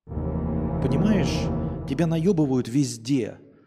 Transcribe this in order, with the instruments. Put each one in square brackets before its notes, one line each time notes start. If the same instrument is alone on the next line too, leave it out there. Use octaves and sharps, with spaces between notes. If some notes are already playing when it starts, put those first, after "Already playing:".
[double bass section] F1 D#2 E3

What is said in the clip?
Понимаешь, тебя наебывают везде.